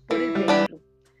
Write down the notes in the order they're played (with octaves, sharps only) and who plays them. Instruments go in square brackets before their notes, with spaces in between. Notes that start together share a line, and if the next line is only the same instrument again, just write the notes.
[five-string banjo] E3 [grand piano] E4
[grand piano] G3
[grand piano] E3 [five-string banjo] B3 D4 G4